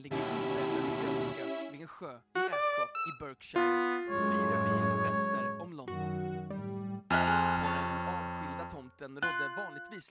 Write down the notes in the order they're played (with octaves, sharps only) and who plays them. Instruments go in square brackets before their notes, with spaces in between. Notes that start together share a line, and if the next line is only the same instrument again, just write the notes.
[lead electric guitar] D#2 B2 [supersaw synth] C#4 E4 E5 [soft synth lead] G4
[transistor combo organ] F#4
D5
E6
[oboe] B3 [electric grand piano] F4
[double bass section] F#2 A2 G#3 [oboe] C#5
[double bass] F#2 D#3 [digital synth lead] F#4
[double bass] A2 [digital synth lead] G3
[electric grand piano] F2 F6 F#6 [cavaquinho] G#4 D#5 E5
[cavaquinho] G#4 C5
C#5 A5
[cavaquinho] F4 [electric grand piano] F#6